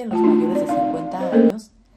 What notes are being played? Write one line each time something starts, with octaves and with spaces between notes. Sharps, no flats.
A3 F4 A5
D4 D#4 F#4
C4 D5
D#4 F5
C4 C5 D#5
A3 A#3 C#4 A4 A#4 C5